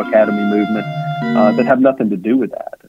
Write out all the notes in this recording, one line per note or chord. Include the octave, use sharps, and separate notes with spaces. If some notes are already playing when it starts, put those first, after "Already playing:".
B3 C#4 F4 F5
D3 D#3
A#3 F#4 A#4 B5